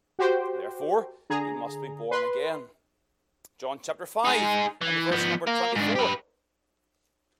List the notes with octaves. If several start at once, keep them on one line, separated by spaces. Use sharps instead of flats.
F#4 G4 C5 G5
D3 G#4 A#5
B4 C6
D#4 G#4
E3
F3 B3
A#4 F5
G#2 D4
G4 B4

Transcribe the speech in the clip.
Therefore, you must be born again. John chapter 5 and the verse number 24.